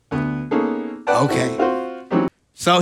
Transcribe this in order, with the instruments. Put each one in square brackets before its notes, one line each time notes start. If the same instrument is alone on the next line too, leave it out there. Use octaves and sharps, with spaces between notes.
[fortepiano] D2 B3
A#3 B3 C#4 D#4 G#4 A4
B4 D5 F#5 G5 A5
A3 C4 E4 F#4
C4 F4 F#4 C5
E3 F#3 C4 C#4 D#4 G4